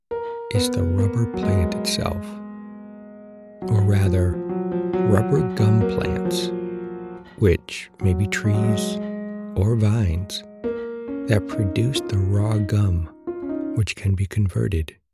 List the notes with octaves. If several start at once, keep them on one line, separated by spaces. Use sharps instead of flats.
A#4
B3
A#3
F#3
G#3
F#3
F3
F3
F#3
F3
F#3
F#3
F#3
F#3
A#3
F#3
F3
F#3
G#3
F#3
G#3
A#3
C#4
D#4
F4
D#4
F4
C#4
D#4